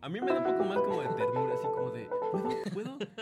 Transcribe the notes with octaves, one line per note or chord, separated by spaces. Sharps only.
F#4
E4
F#4
G4
B4
A4
A4
B4
A4
B4
A4
B4
B4
A4
G4
A4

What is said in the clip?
A mí me da un poco más como de ternura, así como de, ¿puedo? ¿Puedo?